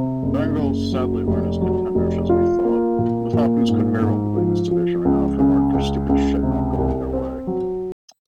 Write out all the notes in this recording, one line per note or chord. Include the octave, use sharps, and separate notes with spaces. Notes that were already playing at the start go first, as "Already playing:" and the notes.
Already playing: C3
F#1
F#1
F#3
F1
F#3
F1
F4
A#3
A#2
A#2
G#2
G#2
F3
F3
C#2
C#3
C#2
C#2
C3
C2
C4
F#3